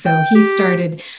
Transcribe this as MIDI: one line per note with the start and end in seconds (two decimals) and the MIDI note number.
0.06 0.32 79
0.35 0.80 67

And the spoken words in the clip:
So he started